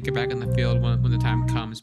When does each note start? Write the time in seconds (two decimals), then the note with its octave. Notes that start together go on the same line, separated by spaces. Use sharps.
0.02 C#2 G4
0.45 B1 C5
1.07 D#4